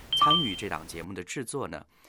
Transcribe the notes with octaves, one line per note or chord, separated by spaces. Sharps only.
G7
D6
G7